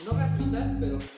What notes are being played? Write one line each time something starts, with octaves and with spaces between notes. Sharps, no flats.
F1 G#2 D#3
G#1 G2 C4 C#4